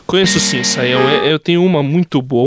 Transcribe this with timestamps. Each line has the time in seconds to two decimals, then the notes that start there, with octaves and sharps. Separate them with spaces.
0.24 G3 A#3 C#4 A#6
0.93 G4 G#4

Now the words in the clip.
Conheço sim, Saião. É- Eu tenho uma muito boa.